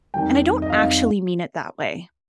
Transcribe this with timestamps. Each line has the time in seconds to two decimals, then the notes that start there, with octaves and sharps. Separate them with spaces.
0.14 F2 D#3 G3 G5
0.62 D#5
0.70 F2 D#3 G3 F5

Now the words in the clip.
And I don't actually mean it that way.